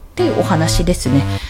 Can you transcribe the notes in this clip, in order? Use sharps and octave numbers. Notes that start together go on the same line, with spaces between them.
A2
G2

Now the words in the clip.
ていうお話ですね。